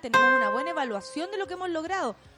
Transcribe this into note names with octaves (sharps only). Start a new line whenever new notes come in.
C5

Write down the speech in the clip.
Tenemos una buena evaluación de lo que hemos logrado.